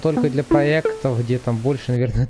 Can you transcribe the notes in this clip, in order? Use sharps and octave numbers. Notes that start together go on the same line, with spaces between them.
B3
E4
A4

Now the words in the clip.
только для проектов, где там больше, наверное,